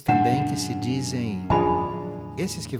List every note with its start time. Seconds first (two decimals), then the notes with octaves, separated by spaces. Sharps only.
0.08 F#2 A#2 D3 G#3 D4 F#5
1.50 E2 A2 D3 F3 D4 G#4 G#5 B5